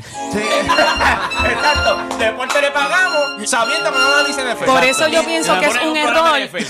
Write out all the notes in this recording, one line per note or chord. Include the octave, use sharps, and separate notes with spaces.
A#3 C#4 E4 G4 G#5
D6
F6
A3 C4 F4 E6
F6
C#4 F4 G#4 E6
D#6
F6
D4 F4 G#4 F6
F6
A#3 D#4 F#4 A4 E6
F6
D#6